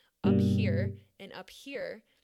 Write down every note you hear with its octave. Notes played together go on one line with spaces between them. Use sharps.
G2 B2 G3 A#3